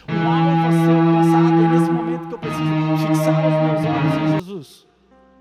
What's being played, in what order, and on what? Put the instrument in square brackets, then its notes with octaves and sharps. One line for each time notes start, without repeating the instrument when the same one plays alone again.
[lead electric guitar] E3
D#3
D#3
C#3
D#3